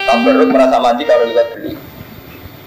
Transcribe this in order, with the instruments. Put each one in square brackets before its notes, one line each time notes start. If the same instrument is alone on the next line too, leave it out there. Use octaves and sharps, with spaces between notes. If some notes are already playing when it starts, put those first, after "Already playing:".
Already playing: [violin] G4
[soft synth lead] A#3
C4
[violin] A#4